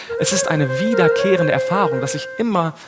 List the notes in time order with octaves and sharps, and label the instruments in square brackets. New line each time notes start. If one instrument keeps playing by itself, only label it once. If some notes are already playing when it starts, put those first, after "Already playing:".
[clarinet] A#4
C5
C#5
C5
C5
A#4
C5
C#5
C5
C5
A#4
C5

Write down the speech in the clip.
Es ist eine wiederkehrende Erfahrung, dass ich immer